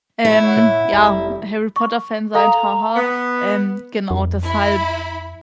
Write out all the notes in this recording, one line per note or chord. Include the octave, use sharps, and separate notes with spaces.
E4
C#5 E5 F#5
F1 G3 A#5
C#6
A4 F5 A#5
B3
F2
E4 B5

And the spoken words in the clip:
Ähm, Genau. ja, Harry Potter-Fan seid, haha. Ähm, genau, deshalb